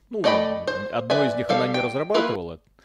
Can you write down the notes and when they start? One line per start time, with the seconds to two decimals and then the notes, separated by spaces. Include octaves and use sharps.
0.24 A3 D5 D#5 G5 B5
0.67 C5
1.10 B4 D5 E5 G#5
1.49 G3 A4 F5
1.74 G5
2.14 A#3 E4 F4 B4 B5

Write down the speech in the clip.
Ну, одну из них она не разрабатывала,